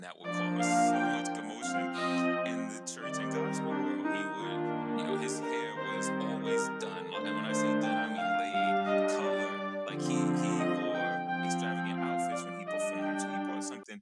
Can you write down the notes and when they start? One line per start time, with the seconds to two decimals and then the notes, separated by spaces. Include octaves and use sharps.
0.24 F3 A#3 D4 D5
0.59 F5
0.94 G5
1.62 F3 C4 F5
1.97 D#5
3.00 D#3 G3 C4 D5
3.35 A#4
3.70 D4
4.04 D#4
4.38 D#3 A#3 D4 F4
5.08 G4
5.43 A#4
5.76 D#3 G3 C4 C5
6.46 A#4
6.80 A4
7.14 D#3 A3 D4 C5
7.48 C5
7.83 G5
8.17 F5
8.52 G3 D4 F5
8.86 D#5
9.21 D5
9.90 D3 F3 C4
10.60 D#5
10.94 G5
11.28 F3 C4 G5
11.62 G5
11.97 F5
12.32 D5
12.66 G3 D4 D#5
13.00 G5